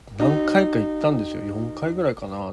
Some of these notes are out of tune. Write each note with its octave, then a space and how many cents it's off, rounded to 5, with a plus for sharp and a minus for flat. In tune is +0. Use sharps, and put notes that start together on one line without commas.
D#4 -25 F#4 +45